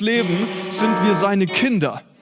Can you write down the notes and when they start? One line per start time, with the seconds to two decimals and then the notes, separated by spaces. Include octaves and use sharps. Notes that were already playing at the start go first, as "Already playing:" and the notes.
0.16 E3 F#3 G3
0.77 A#3 D#4 A4
1.49 F#3 G#3 F#4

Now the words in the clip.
leben, sind wir seine Kinder,